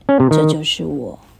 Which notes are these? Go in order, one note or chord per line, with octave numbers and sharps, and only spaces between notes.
C#4
C3
D#3